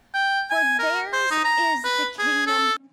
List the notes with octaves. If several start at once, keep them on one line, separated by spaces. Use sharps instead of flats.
G5
G#5
A#4
C5
D#4
A#5
B4
G#4
A4